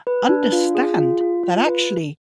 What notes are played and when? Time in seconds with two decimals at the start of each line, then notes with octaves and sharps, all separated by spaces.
0.07 B4
0.29 D4
0.52 F4
0.75 G#4
0.98 F4
1.21 F4
1.43 F4
1.66 B4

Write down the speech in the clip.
understand that actually